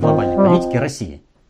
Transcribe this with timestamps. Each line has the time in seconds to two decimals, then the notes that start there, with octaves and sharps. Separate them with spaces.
0.01 D#3 C4 F4 C5 D#5 G5
0.38 G3
0.48 F3